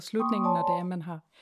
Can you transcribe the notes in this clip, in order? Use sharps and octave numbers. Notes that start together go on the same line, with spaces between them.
A#3 G5 C6 C#6 D#6
C#5 D5 G#5 A5 C6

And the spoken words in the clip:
slutningen, når det er, man har